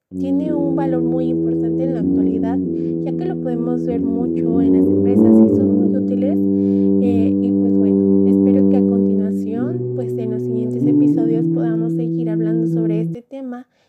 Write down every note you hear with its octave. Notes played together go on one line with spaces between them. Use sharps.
F#2
E2
F#2
F#2
E2
F#2
E2
F#2
G2
A2
G2
G2
B2
D3
E3
E3